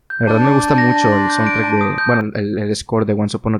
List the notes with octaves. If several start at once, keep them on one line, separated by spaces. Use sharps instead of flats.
G6
D4 A5
D6
G6
A#6
A5
C6
G6
D7
A5
D#6
G6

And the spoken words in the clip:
La verdad me gusta mucho el soundtrack de, bueno, el, score de Once Upon a